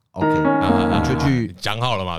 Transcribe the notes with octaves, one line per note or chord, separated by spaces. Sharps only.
D#3 A#5
C#4
A#3
D#2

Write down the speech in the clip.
OK，啊我们就去讲好了嘛。